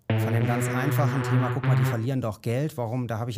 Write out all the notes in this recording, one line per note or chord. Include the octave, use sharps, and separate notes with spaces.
A2
B2
C3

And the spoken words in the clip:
von dem ganz einfachen Thema, guck mal, die verlieren doch Geld, warum, da habe ich